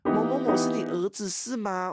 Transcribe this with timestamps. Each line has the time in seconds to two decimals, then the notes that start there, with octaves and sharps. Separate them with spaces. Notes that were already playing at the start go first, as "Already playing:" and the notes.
0.05 E3 B3 D#4 G4
0.47 E3 B3 D#4 G4